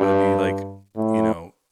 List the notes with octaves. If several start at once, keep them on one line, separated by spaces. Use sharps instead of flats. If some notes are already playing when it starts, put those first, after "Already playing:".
Already playing: G2
A2